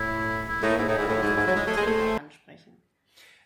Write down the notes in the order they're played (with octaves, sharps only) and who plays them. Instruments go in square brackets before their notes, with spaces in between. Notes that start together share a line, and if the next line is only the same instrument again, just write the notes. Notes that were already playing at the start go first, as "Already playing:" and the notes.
Already playing: [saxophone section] A2 [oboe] E4
[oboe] E4
[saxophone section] A2 [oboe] D#4
[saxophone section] G#2 [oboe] E4
[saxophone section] A2 [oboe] D#4
[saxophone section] G#2 [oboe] E4
[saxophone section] A2
G#2
G#2
F#3
G#3
[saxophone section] A3 [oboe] G#4
[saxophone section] G#3
[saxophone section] A3 [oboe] C5